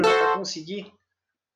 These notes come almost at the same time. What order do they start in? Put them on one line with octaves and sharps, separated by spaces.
A4 F#4 C5